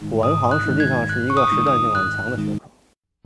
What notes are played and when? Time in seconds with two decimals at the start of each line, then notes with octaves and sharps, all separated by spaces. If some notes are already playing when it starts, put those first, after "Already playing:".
Already playing: G#2 D#3 G#3 D#4
0.22 G#2 D#6
0.51 F#6
0.66 D#3 G#3 D#4
0.80 G#6
1.09 G#2 F#6
1.30 C#6
1.37 D#6
1.52 D#3 G#3 D#4
1.67 D#6
1.94 G#2 F#6
2.38 D#3 G#3 D#4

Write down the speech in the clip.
古玩行实际上是一个实战性很强的学科。